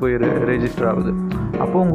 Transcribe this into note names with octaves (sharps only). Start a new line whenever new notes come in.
D3 E3 F3 A#3 C#4 D#4
F#3
C#2 A2
F#3 G#3 A#3 D4 F4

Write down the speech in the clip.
போய் ரெஜிஸ்டர் ஆகுது. அப்போவும்